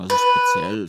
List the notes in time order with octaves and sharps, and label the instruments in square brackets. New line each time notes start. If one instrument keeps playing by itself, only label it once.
[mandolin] B4